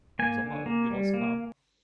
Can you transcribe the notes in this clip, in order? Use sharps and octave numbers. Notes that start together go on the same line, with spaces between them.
A#3 G#5
D3
A#3
G3
A#3